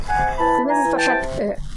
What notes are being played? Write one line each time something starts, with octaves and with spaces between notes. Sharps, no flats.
F#5 G#5
C3
E3 A5 B5
E3
G#5 A#5
E3
G5 A5
C3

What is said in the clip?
У нас есть пашат э,